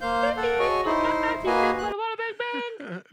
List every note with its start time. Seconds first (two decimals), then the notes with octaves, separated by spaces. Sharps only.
0.01 A#3 C5 F5 G6
0.37 A4 F#5
0.59 F#4 G#4 C#5 D#5 G#5 C#6
0.85 D#4 E4 C5
1.46 A#3 F#4 B4 D#5 F5 G#5
1.78 F#6